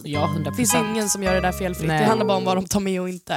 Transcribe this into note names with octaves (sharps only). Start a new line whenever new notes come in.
G2 C6 G#6
G#5 B5 D#6 G6
C#2 D#5 D6 E6 B6 D7
B2 G4 A4 A#4 D7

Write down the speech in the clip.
Ja, 100 Det finns ingen som gör det där felfritt. Nej. Det handlar bara om vad de tar med och inte.